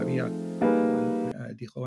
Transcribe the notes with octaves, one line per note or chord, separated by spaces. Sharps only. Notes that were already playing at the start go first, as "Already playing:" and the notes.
Already playing: F3 A3 C4 D#4 G#4
G3 A#3 D#4 G#4 B4